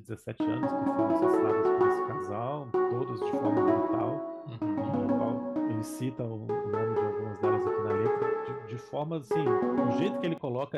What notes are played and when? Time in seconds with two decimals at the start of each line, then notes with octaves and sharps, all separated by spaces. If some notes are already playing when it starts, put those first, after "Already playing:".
0.40 D#4
0.63 C#4
0.87 C#4
0.99 E4
1.10 E4
1.22 F#4
1.34 A4
1.49 A4
1.65 F#4
1.81 F#4
2.74 F#4
3.22 G#4
3.33 C#4
3.45 D#4
3.57 F#4
3.68 E4
4.62 D#4
4.78 C#4
4.94 B3
5.09 C#4
5.56 D#4
6.49 G#4
6.73 A4
6.96 G#4
7.44 F#4
7.67 A4
7.90 A4
8.06 G#4
8.22 A4
9.31 G#4
9.46 F#4
9.62 B3
9.78 C#4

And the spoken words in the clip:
17 anos que foram assassinadas por esse casal, todas de forma brutal, Uhum. e ele cita o, o nome de algumas delas aqui na letra, de, de forma assim, do jeito que ele coloca,